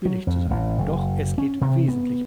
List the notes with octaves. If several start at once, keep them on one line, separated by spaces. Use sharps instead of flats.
F#3
F2
A1
F#1
C#4
C3
B3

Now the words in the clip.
billig zu sein, doch es geht wesentlich